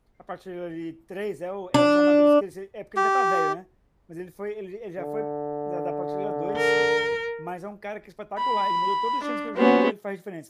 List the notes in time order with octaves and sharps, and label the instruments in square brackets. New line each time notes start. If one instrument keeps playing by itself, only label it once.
[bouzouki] D4
[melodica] G4
[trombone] D3
[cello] A#4
[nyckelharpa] B5
D4
[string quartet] A#3 B3 C#4 [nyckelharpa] F#4 C5